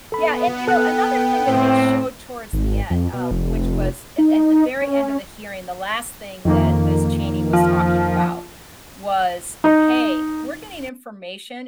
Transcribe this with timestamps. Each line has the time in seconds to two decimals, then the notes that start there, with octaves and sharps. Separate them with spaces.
0.12 B3 A4 B5
0.68 A4 G5 F#6
1.47 A2 C4
2.53 G#1
2.90 F2
3.13 B2
3.31 F1
4.18 D#4
4.82 C#4
6.45 F2 D#3 A#3
7.53 F3
9.64 D#4